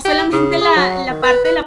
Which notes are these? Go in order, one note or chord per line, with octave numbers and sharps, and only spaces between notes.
G4
C#3
G#4
F#3
D#3
B4
B4